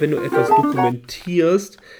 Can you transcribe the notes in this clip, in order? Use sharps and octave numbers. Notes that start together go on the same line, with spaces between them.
F4
F4 G4 A#4 D5
G#4 E5 A5
D4
F#4 C#5 F#5 A#5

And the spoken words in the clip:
wenn du etwas dokumentierst,